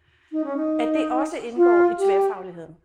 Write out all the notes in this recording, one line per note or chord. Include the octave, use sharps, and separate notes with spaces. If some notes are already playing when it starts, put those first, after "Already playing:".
D#4
C#4
D#4
F4
G4